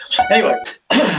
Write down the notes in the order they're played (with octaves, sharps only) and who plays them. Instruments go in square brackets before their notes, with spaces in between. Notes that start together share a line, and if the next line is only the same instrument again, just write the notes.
[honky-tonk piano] F#5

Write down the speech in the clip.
Anyway,